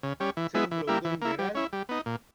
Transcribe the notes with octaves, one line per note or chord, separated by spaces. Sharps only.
C#3
G3 C#4
E3
G#3 B3 E4
E3
G3 A#3 E4
E3
A#3 E4
G3
C#4 E4
G3
B3 D#4
A#2